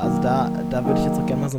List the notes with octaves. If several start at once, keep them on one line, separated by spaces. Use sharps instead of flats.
D#3 F#3 A#3
D#3 F#3 A#3 D#4 G#4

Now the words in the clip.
also da, da würde ich jetzt auch gerne mal so